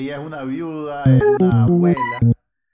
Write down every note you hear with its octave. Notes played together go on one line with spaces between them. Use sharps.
C3
G#4
F#3
A#2
F3
B5
A#2